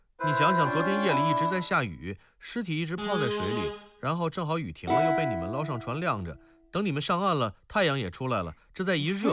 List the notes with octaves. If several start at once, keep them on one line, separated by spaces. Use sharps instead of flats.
E4 B4 C5
C#4 D4 F4 G5
D4 E4
G#3
E4 F#5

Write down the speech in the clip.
你想想，昨天夜里一直在下雨，尸体一直泡在水里，然后正好雨停了，又被你们捞上船晾着，等你们上岸了，太阳也出来了，这再一热。